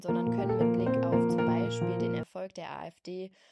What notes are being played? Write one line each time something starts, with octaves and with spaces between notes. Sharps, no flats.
F3 A#3 A#4
A#2
G4
A#2
A4
F3 A#3 A#4
A#2 A#4
C4 C5
A#2
F3 A#3 A#4
F3
A#3 A#4
A#2
A#2
F3
A#2